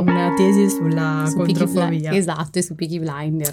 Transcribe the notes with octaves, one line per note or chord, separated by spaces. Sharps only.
C#4 A#4 A5 B5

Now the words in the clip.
Una tesi sulla Su controfobia. Bli- esatto, e su Peaky Blinders.